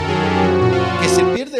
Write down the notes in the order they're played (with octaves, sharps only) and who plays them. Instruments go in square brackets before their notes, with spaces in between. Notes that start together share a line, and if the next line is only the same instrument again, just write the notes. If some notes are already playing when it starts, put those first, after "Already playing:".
Already playing: [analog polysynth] F#2 D#3 A4 A#4
F#3 G#4
F#2 G4
F3 F#4
A#2 F#4
F4
A#2
F#4
F3
F3